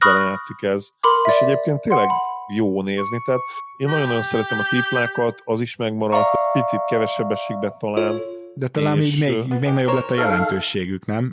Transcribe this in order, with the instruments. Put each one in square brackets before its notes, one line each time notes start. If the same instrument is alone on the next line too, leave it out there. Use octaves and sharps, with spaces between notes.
[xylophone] B5 C#6 D#6 F6 F#6 A#6
A#4 B5 C6 D6
D5 E5
F#5 C6
B5
[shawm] C#6
G4
[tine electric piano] D5 E5 F5 A#5 C#6
F4 A4 C#5
[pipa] B3
G#3 G4
A#4 C5 C#5
[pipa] A3 D#4 [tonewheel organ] A4 F5